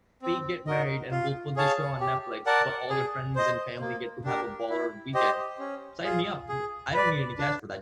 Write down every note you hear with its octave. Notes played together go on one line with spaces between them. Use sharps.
C4
D#4 F#4 A#4 D#5
F4
G#4 C#5 F5 A5
G4
A#4 D5 F#5 A5
G#4
C5 D#5
A#3
D4 G4 A#4
E4
G4 C5 D#5
C#4
F4 G#4
G#4
B4 D5
D4